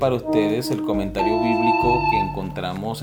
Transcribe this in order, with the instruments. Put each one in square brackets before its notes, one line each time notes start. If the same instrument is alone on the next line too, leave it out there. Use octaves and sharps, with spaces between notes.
[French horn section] D#3 D#4
D#4
[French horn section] E4 F4 [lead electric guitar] A5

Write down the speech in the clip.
para ustedes el comentario bíblico que encontramos